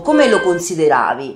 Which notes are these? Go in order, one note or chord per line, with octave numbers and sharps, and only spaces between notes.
C5